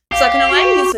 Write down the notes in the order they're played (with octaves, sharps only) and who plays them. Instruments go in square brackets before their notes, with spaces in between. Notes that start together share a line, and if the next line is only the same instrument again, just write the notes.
[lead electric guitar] G4 [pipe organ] F5
[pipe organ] F#4